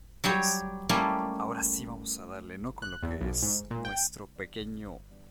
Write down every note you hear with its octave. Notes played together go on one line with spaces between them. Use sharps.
F#3 G3 G4 C#5
G3 A3 A#3 C#4 E4
F#6
E2
B1
G#2
A#2
G5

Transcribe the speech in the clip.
pues, ahora sí vamos a darle, ¿no? Con lo que es nuestro pequeño